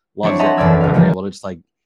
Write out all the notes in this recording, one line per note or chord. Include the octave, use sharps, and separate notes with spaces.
F#3 C4 D4 E4 C#5
D#5 E5 F#5 A5 A#5 C6
E1 B1 F#2 D5 E6 G#6
F#1 F5
D#3 F3 G#3 A#3